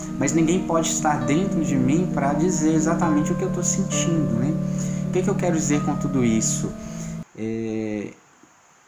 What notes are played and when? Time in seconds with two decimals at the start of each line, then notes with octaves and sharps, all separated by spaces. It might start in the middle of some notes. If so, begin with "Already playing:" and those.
Already playing: D#3 F#3 D#4 D#5
0.08 A#3
0.31 A#3
0.54 D#4
0.76 A#3
0.99 D#3
1.21 A#3 D5
1.44 F#3
1.67 D#3
1.89 A#3
2.12 A#3
2.34 D#4
2.57 D#3
2.80 F#3
3.02 D3 C5
3.25 A3
3.47 A3
3.70 D3
3.92 D3 D5
4.15 F#3
4.38 F#3
4.61 F#3
4.83 A3
5.05 F#3
5.28 D3
5.51 A3
5.73 F#3 D#5
5.96 F#3
6.18 A3
6.41 D3
6.64 A3
6.86 E3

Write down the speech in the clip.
Mas ninguém pode estar dentro de mim para dizer exatamente o que eu estou sentindo, né? O que, que eu quero dizer com tudo isso? É,